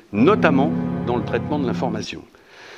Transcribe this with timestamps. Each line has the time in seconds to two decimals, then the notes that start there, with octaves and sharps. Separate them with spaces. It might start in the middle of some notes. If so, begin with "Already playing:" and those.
0.14 B1 F2 G#2 C#3 F3 B3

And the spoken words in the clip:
notamment dans le traitement de l'information.